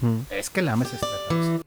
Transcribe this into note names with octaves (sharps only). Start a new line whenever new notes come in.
G4
D5
E3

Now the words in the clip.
es que el AMA es extraterrestre.